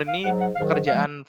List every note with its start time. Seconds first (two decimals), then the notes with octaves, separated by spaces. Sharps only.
0.08 F5
0.24 G#2 F#3 F#5
0.40 F#5
0.55 G#2 D#3 F#3 F5
0.72 F#5
0.88 F3 G#3 F5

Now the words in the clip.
ini pekerjaan